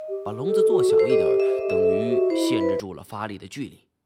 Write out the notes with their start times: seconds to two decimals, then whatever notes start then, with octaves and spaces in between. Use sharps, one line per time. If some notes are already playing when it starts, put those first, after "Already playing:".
Already playing: D#5
0.10 G4
0.29 G4
0.49 A4
0.69 F#4
0.90 A4
0.99 C5
1.09 G4 D#5
1.40 E5
1.70 A4 E5
1.90 G4
2.10 F#4
2.30 E4 C5
2.61 B4